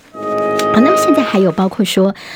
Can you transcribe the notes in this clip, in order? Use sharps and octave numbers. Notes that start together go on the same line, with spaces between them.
G#1 A2 G#4 D#5